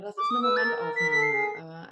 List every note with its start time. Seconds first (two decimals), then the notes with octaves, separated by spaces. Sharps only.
0.18 D6
0.30 D#6
0.42 B4 E6
0.56 A#4 A6
0.77 A#4
0.95 A#4 B6
1.11 A4 B6
1.22 C7
1.32 G#4